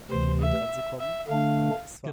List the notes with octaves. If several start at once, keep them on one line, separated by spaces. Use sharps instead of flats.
D2 C3 E3 C5
E5
E5
D3 A3 D4 F5